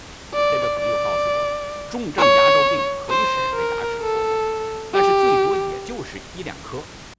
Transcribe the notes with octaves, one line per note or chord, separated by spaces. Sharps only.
D5
D5
C#5
C5
A#4
A4
G4